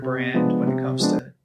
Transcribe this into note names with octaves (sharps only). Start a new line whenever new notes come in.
C3
F3 G#3 B3 D4
C3
F3 G#3 B3 D4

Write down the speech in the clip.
brand when it comes to